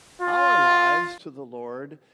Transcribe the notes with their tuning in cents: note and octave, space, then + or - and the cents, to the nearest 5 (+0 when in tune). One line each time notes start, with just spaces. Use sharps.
F4 +10